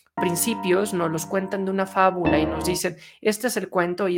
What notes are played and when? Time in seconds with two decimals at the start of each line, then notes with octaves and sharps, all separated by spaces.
0.17 G2 F5 A#5 B5
2.25 D#2 G#2 D#4 E4 A5 A#5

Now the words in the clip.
principios, nos los cuentan de una fábula y nos dicen, este es el cuento y